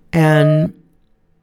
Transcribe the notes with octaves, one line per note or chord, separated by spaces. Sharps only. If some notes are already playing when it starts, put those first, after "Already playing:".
D#5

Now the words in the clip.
And